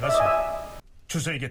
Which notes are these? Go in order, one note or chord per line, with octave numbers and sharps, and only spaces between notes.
D5
E5
D#5
G#5
E5